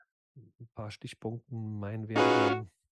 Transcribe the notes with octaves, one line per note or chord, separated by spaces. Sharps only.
C#4 D#4 F4 F#4 G#4 B4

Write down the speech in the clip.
ein paar Stichpunkten mein Werdegang